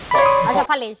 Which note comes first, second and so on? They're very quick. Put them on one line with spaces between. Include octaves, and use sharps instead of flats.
B5 D5 C#5 C6 D#6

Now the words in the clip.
Po- Ah, já falei.